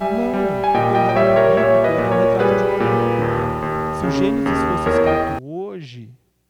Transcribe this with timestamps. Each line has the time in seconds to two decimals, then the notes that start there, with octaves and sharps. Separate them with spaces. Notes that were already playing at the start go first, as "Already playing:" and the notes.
Already playing: G3 E5 G#5
0.34 G3
0.64 G#5
0.74 A#2 D#5 G5
0.95 D#5 G5
1.09 G5
1.16 G3 C#5 E5
1.36 A#4 C#5
1.57 A#2 C#5 E5
1.84 B4 D#5
1.98 A#2
2.12 A#4 C#5
2.39 G3 G#4 B4
2.80 A#2
3.22 D#2
3.62 D#2
4.03 C#3
4.46 D#2
4.86 E2 A#4 C#5
5.06 D#5 G5